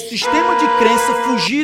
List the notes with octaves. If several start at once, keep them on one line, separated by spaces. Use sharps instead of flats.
A#3 B4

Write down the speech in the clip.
sistema de crença fugir